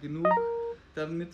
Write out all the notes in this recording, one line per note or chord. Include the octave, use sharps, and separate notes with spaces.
D#5
A#5
A#4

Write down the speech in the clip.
genug, damit